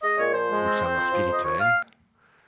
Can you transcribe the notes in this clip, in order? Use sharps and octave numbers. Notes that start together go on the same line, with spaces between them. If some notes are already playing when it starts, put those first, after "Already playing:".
G#3 D#5
A#2 C#5
F3 C5
G#3
C4
C4
F2
F3
F2
D#5
F2 C#5
F5